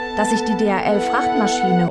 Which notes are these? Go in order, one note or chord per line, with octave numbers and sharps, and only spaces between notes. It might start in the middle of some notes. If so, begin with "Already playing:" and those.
Already playing: B3 A4 A5
B3 E4 A4 F#5